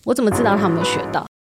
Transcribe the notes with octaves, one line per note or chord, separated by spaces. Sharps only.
A1 G#2 F#3
B4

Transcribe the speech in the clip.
我怎么知道他有没有学到？